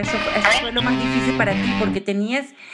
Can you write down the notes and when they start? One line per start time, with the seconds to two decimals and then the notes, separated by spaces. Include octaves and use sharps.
0.04 D4 D#5
0.80 C3
1.51 G2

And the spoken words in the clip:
Eso, fue, eso fue lo más difícil para ti, porque tenías